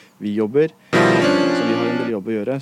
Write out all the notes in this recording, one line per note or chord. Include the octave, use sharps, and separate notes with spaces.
B2 D#3 F3 G3 E4 F4
F3 C#4 D4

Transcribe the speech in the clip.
vi jobber. Så vi har en del jobb å gjøre.